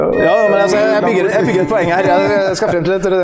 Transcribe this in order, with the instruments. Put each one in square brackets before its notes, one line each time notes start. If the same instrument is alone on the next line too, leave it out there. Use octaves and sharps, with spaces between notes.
[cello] D#5
C#4
D#3
D3
D4